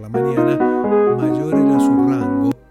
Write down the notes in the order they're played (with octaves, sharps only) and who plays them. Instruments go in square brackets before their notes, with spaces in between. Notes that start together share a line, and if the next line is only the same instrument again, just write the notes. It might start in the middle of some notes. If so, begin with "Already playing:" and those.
[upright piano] A#3 [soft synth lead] F#4
[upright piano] D#4 [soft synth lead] F4
[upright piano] B3 [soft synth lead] F#4
[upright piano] G#3
[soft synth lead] G#4
[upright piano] F#4
[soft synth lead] D#4
[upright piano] F#4
[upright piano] G#3 [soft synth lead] C#4
[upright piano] B3
F#4
B3